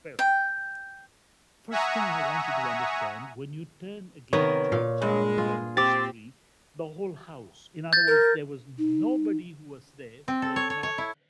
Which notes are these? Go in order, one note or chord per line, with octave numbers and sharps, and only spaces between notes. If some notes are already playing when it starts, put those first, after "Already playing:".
G5
E5 F#5 G#5 A#5 C#6 D#6
C3 D#3 B3 A#4 B4 C#5
A#2 F5
G2 G#3
F4 G#4
C4 G4 D6 A6
G6 A6
A#4
D#4
C4
A4
C#5
C#5
C#5
E4